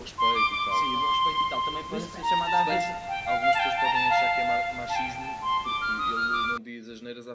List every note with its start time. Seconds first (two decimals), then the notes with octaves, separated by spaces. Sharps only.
0.18 C6
0.34 D6
0.52 D6
0.69 C6
2.23 A#5
2.45 A5
2.68 F5
3.08 G5
3.25 F5
3.42 F5
3.55 A5
3.59 G5
3.76 A5
3.85 A#5
3.94 A5
4.10 F5
4.89 A5
4.96 G5
5.18 A5
5.41 C6
5.64 D6
5.81 F6
5.98 D#6
6.15 F6
6.32 D6